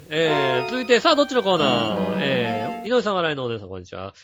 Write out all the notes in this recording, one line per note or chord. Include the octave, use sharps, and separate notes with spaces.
F#4 A4 E5 F5 A#5 C6
D#6
G5
E2 D3 G#3 E4 F#5 F6
F#3 G3 D#4 G#4 B4
A#3 A4 F5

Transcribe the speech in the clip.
えー、続いて、さあ、どっちのコーナーえー、井上さん、笑いのお姉さん、こんにちは。